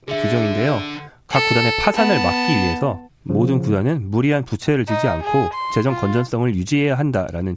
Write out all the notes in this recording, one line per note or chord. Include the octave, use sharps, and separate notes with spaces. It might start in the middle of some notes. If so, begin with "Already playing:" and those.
D3 G#4 E5
A4
B3 A5
C#3 F3
D#4
G#4
C6
F4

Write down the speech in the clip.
규정인데요. 각 구단의 파산을 막기 위해서 모든 구단은 무리한 부채를 지지 않고 재정 건전성을 유지해야 한다라는